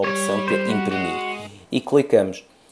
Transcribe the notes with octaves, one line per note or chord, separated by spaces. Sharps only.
G3 C#5
C5
F#4
G#3 F#4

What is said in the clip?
opção que é imprimir e clicamos.